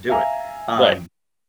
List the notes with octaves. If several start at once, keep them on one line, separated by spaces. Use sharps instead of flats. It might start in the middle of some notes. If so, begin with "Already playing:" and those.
E5 F5 G#5 A#5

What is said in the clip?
to do it. Um, Right.